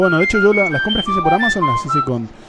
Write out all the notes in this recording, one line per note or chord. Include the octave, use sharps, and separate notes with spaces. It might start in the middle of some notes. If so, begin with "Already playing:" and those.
F6
C7
F6
C#7
G6
G7
D6
G5
A6
C6
E6